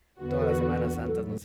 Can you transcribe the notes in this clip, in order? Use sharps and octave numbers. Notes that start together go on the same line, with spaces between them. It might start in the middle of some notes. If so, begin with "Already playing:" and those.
E2 D3 B3 F#4
B4
A4
B4
A2 F#3 A4